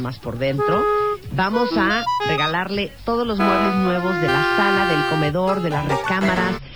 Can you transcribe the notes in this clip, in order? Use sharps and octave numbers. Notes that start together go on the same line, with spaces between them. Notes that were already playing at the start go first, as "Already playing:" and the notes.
G#4
B4
E3
F5
B5
G#4
D#6
G#3 B3 E4
F4
G4
G#4 E6
D4 G5 B5
G4 A#4 C#5 G#5 A#5 D6
A5 C#6 F#6
F#2 E3 E5 B6 C7
A#2 G3 A#3 A4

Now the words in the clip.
más por dentro. Vamos a regalarle todos los muebles nuevos de la sala, del comedor, de las recámaras.